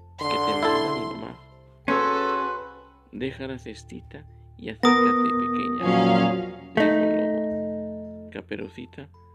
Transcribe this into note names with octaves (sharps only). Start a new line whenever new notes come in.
D3 C6
E4 A4
C#4 F#4 G#4 A4 B4 C6
B3 A#4 D#6 A#6
A#2 F3 F#3 C#4 F5
A3 D#4